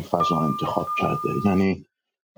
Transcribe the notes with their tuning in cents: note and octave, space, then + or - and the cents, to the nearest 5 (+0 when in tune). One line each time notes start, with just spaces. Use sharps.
D6 +30
D6 +45